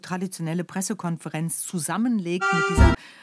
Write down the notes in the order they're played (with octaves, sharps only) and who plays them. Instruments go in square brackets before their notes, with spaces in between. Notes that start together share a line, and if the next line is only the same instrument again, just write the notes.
[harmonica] G4 F6
[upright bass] C4 F4 [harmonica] E4 A#4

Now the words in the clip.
traditionelle Pressekonferenz zusammenlegt mit dieser